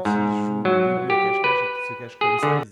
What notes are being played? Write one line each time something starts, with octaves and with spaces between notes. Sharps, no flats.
G#2
F#3
G4
B4
G#4
D3